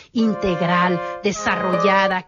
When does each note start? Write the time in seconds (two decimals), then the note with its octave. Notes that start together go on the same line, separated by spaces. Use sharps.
0.20 F4 C5 D5
1.35 G#3 C5 D#5
1.73 D5